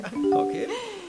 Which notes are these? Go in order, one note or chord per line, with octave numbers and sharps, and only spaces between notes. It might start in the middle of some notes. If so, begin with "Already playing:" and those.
D4
G4
F#5